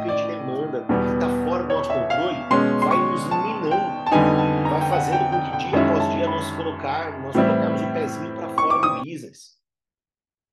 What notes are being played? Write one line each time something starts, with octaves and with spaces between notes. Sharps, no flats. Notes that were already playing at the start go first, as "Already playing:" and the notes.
Already playing: A2 D#5
D5
E2 B2 G3 B3
C#5
E5
F5
B2 G#3 C#4 C6
C6
C#6
A5
G5
A5
F2 D3 G3 B3 D#4 G#5
A5
A#5
G5
F#5
G5
G5
G5
F#2 D#3 G#3 C#4 E4
A5
B5
A2 E3 G3 C4 E4
C#6
D6
D#6